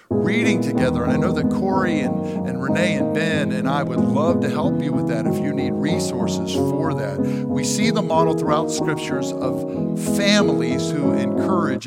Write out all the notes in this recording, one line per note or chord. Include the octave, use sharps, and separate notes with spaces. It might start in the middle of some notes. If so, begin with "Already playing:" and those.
A#2 G#3 B3 E4 G#4
A#2 G#3 B3 E4 G#4
E2 D#3 G#3 B3
E2 D#3 G#3 B3
G#2 D#3 G#3 B3
G#2 D#3 G#3 B3
F#2 D#3 A#3
F#2 D#3 A#3
G#2 D#3 A#3 D#4
G#2 D#3 A#3 D#4
G#2 E3 G#3
G#2 E3 G#3
A#2 G#3 B3
A#2 G#3 B3
C#3 E3 B3
C#3 E3 B3
G#2 D#3 F#3
G#2 D#3 F#3
F#2 D#3 F#3 C#4
F#2 D#3 F#3 C#4
C#3 F#3 C#4 G#4
C#3 F#3 C#4 G#4
C#3 G#3 B3
C#3 G#3 B3
E3 A#3 E4 G#4
E3 A#3 E4 G#4
D#3 A#3 D#4 F#4
D#3 A#3 D#4 F#4
D#3 F#3 C#4
D#3 F#3 C#4
E3 G#3 B3
E3 G#3 B3
E3 A#3 E4 G#4
E3 A#3 E4 G#4
G#2 F#3 C#4 E4
G#2 F#3 C#4 E4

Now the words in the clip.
reading together. And I know that Corey and, and Renee and Ben and I would love to help you with that if you need resources for that. We see the model throughout scriptures of families who encourage